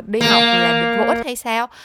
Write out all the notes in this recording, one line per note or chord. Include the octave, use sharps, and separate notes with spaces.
A#3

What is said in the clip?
đi học là định vô ích hay sao?